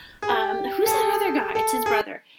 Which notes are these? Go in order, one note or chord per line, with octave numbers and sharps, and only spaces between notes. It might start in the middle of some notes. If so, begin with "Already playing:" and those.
G#4
G4
A4
G#4
A4
G#4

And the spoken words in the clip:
Um, who's that other guy? It's his brother.